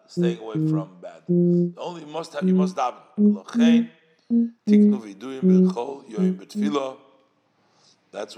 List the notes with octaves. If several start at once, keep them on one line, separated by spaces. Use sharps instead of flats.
F3
D#3
F3
F#3
G#3
A#3
A#3
G#3
F#3
F#3
G#3